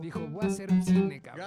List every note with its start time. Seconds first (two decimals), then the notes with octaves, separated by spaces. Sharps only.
0.15 A3
0.42 G3
0.69 F#3
0.87 F#3
0.95 G3